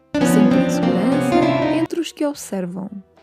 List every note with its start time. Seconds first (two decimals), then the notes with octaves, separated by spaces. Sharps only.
0.15 D4
0.21 F3 B3 C#4
0.51 F3 C4 D4
0.82 C3 A#3 C4
1.12 C3 B3 C#4
1.32 F4
1.42 C3 D4 E4
1.62 D#4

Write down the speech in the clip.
sempre em segurança entre os que observam,